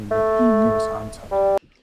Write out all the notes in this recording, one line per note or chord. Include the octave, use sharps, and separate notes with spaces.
A3
G3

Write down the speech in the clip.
in mhm. großer Anzahl.